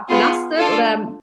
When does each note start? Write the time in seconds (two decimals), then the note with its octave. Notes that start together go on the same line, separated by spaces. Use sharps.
0.09 B3 F4 G#4
0.57 D4 F4 A4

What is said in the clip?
auch belastet oder